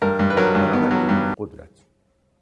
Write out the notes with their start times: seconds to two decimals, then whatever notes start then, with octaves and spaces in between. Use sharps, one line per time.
0.02 G2 A#4
0.19 G2
0.30 B4
0.37 F#3 A#4
0.55 G2
0.73 B3
0.91 F#3
1.09 G2